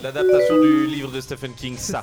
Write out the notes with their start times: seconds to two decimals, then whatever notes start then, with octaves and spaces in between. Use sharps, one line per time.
0.18 F#4
0.29 D5
0.39 B4
0.50 D#4